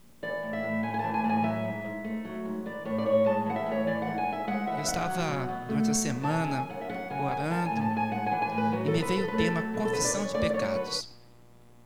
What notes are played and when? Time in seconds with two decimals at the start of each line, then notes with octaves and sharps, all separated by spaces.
0.23 E3 D5
0.43 A2
0.53 E5
0.63 A2
0.83 A3 G#5
0.94 G#5
0.99 E3 A5
1.14 G#5
1.24 A2 A5
1.29 G#5
1.43 F#3 E5
1.64 G#2
1.84 G#2
2.04 A3
2.25 F#3
2.45 G#2
2.66 E3 D5
2.85 A2 C#5
2.98 D5
3.06 A2 C#5
3.26 G#3 A5
3.46 E3 F#5
3.56 E5
3.66 A2
3.72 C#5
3.87 E3 D5
4.02 F#5
4.08 G#2
4.18 G#5
4.27 G#2
4.32 E5
4.47 G#3 F#5
4.67 E3 E5
4.78 E5
4.87 G#2 F#5
5.07 F#3
5.28 B2
5.49 B2
5.69 A3
5.90 F#3
6.09 B2
6.23 A5
6.29 C#3 G#5
6.49 F#2 G#5
6.70 F#2 F#5
6.81 E5
6.90 F#3 F#5
7.10 C#3 G#5
7.31 F#2 G#5
7.50 E3 A5
7.65 G#5
7.71 A2
7.77 G#5
7.81 A5
7.91 A2
7.97 G#5
8.11 G#3 F#5
8.26 G#5
8.32 E3
8.42 G#5
8.52 A2
8.58 B4
8.72 F#3 F#4
8.87 A4
8.93 B2
9.02 B4
9.12 B2
9.17 A4
9.28 A3 B4
9.38 A4
9.53 F#3
9.74 B2
9.85 A4
9.93 D3 B4
10.05 D5
10.13 E2 C#5
10.34 A3 D5
10.50 D5
10.53 F#3 C#5
10.75 D3 B4